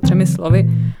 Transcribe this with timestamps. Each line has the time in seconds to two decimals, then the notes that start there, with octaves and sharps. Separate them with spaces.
0.03 C#3 E3 F#3 C4
0.50 A#2 E3